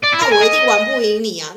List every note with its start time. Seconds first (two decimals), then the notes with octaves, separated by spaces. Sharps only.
0.04 D5
0.13 E4
0.23 A#4
0.32 G#5
0.42 D#5